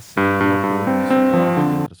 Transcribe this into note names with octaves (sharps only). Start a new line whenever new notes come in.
G2
G2
G2
C4
C4
F3
D3